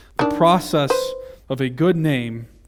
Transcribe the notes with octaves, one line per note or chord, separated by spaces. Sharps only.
D#3 D4
B4 C5